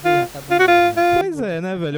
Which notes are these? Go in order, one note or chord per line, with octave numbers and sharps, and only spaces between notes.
F4
F4
F#4
F4
F4